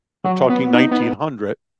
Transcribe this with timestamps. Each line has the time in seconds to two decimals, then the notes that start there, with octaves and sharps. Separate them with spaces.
0.24 F#3
0.49 B3
0.73 D#4
0.91 B3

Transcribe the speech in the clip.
I'm talking 1900,